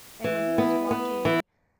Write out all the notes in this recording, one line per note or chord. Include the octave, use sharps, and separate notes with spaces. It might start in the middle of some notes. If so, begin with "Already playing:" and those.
E3
B3
B3
E3